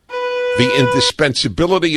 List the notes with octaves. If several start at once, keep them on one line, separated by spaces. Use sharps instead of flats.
B4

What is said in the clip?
the indispensability